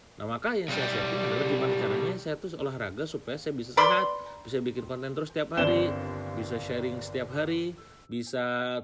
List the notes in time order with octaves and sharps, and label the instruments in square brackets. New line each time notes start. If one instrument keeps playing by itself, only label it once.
[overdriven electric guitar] B1 G3
[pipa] B4 D5 B5 C6
[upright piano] G1 D#2 C4 D4 E7 G7